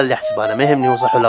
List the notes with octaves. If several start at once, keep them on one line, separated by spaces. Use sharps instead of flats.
D#5
E5
F5
G5
A5